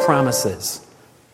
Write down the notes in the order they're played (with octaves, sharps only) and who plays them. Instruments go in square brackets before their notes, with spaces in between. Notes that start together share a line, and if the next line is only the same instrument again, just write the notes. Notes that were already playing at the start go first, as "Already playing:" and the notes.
Already playing: [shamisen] D4 [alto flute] C5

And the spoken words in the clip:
promises.